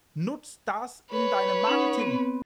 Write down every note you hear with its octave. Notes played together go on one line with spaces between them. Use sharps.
B4 C#5
C#4 D#4 F#5
B3 C4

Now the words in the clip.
Nutz das in deinem Marketing.